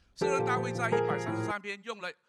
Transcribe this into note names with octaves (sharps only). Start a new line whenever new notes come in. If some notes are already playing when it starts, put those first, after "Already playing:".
F3 G4 A4
A#2
F3
A#2
F3 G#4 A#4
F3
A2